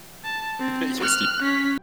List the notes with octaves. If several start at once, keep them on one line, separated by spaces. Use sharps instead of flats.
A5
C4
F6 F#6
C#4 B6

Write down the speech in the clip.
Ich esse die.